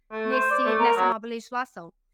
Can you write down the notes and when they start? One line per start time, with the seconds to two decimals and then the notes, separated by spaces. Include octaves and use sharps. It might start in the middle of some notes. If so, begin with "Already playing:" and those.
0.12 A3
0.32 C5
0.51 D5
0.66 A3
0.80 A#4
0.97 F#3